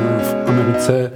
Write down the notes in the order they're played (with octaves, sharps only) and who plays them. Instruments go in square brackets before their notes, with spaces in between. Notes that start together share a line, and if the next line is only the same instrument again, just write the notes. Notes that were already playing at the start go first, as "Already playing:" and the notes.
Already playing: [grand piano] B2 [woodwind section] G#3
[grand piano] C#4
B2
D#4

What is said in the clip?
v Americe.